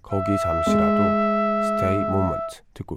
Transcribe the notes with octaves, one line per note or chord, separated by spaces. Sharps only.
E5
G#3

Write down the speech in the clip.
거기 잠시라도 Stay Moment 듣고